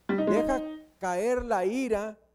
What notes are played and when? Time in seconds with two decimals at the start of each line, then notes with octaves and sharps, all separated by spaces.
0.09 G3
0.18 D#4
0.27 G#3
0.36 D#4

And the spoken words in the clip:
deja caer la ira